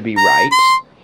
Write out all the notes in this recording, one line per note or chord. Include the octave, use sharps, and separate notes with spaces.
A#5
C6